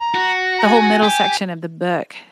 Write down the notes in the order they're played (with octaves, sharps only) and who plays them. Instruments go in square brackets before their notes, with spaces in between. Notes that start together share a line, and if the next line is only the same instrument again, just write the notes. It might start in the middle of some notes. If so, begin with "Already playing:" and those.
Already playing: [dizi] A#5
[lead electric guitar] F#4
[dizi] A#5
G#5
[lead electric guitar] G4